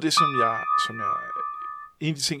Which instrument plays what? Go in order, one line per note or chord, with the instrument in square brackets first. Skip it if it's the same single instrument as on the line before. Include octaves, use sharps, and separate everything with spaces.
[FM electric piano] D6 D#6 A6